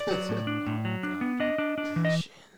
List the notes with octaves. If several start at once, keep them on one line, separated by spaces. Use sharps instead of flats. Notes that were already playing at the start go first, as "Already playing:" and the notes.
Already playing: D5
F#3
A2
D4
A2
F#3
D4
B3
D4 D#5
D4
D4
E3
D#5